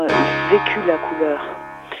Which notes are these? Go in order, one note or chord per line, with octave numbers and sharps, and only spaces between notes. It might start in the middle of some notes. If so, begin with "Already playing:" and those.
C#2 D#4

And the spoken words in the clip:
euh, vécu la couleur.